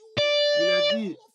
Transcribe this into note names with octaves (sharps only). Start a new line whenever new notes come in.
D5